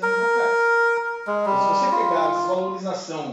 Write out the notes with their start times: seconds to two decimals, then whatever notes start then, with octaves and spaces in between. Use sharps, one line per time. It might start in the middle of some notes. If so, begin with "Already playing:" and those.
0.03 A#4
1.27 G#3
1.46 G3
1.92 F4